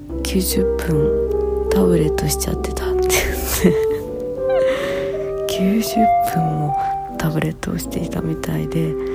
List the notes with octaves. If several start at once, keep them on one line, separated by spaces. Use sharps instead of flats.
E2 C3 E3 G#3 C#4 B4
A#4
F#2 D#3 G#3 A#4
G#4
F2 D3 F#3 B3 A4
G4
G#2 E3 A3 F#4
F#4
C3 D#3 F#3 B3 G4
A4
A#2 F#3 A3 B4
C5
F2 C3 D#3 F#3 C#5
D#5
A#2 G3 B3 E5
F5
G2 E3 G3 A#3 C#4 F#5
G5
G2 E3 G3 B3
C#3 E3 G3 A#3 C#4